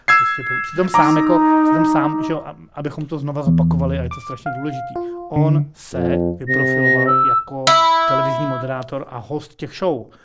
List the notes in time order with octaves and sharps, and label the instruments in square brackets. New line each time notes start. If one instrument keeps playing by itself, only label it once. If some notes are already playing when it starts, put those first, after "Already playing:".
[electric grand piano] E6 G#6 C7
[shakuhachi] D#4 [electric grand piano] A#5 D6
[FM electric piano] E2
D6
F5
F4
D3
[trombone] F2
[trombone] C3 [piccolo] A#6
[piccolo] E6
[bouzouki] E4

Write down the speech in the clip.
prostě po, přitom sám, jako, přitom sám, že abychom to znova zopakovali, a je to strašně důležitý, on se vyprofiloval jako televizní moderátor a host těch show.